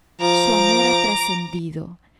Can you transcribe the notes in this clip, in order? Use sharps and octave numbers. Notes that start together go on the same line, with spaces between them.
F3 A#5 D6